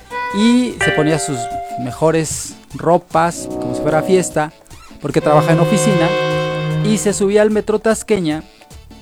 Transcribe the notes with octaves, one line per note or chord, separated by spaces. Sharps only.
B4
G4 D5 F5
F2 B2 F#3 C#4 D#4
D#3 F#4 C5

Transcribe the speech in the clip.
y se ponía sus mejores ropas, como si fuera fiesta, porque trabaja en oficina, y se subía al metro Tasqueña.